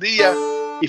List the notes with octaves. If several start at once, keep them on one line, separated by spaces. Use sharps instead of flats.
D4 A4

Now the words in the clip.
días y